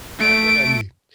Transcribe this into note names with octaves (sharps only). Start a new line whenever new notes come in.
A3 D7